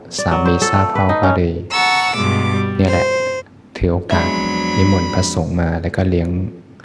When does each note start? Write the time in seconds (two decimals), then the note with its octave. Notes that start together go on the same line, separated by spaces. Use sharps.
0.18 D5
0.31 F#3
0.45 C5
0.62 A4
0.74 A3
0.95 B4
1.09 D#4
1.23 C#4
1.70 F#5 A5 A#5 C#6 E6
2.16 G2 B2 G#3 D6
2.53 G3
2.86 C5
4.11 F2 F#3 G#3 B3 D4 E5 B5